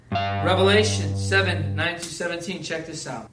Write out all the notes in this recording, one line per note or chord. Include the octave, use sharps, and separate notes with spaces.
G2 F5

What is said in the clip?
Revelation 7, 9 to 17, check this out.